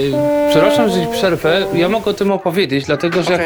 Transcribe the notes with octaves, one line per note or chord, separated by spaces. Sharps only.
D4
A#3
G3